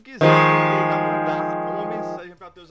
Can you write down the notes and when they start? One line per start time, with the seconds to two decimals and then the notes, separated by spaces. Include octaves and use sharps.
0.21 D#3 F3 G#3